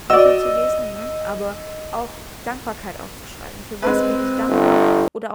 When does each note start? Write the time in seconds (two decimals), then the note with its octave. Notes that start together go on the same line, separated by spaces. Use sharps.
0.10 F#4 D5 D#5 E6
3.82 G#3 C4 B4
4.48 G1